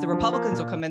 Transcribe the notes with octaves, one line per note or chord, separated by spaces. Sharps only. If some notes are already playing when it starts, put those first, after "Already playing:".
Already playing: D3
F3
A#3
A#2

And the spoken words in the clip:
The Republicans will come in.